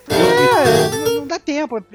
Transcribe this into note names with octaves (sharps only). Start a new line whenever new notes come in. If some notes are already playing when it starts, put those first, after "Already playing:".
F2 C3 D#3 G3 D4
F#4
F#4
F#4
F#2 D#3 F#3 A3 G4
G#4
G4
A4
A#4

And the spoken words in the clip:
É, não, não dá tempo.